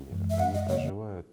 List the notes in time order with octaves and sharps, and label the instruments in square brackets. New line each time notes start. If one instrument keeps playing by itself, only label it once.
[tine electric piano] F#2 E3 G#3
[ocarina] E5
F#5
D#5
[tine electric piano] C#3 F#3 A#3 [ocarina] C#5